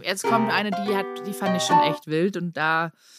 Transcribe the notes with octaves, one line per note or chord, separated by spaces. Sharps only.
C3 A3 G4 G#4 A#4
C5 F5
B3 G4
B2 D#5 G5
A#3 D4 F#4 D5 G#5 A5